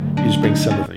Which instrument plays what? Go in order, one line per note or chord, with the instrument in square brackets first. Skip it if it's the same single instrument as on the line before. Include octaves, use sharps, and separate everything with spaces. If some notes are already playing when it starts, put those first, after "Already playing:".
Already playing: [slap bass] G2 D3 F#3 A3
[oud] D4
D#4
C#4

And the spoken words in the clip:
You just bring some of them.